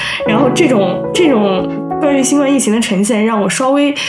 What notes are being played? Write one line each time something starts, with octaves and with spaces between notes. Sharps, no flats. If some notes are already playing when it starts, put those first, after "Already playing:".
C#5
C#3 E3 A3 B4
F#4
C#5
B4
A4
F#4
E3 C#4
F#4
F#4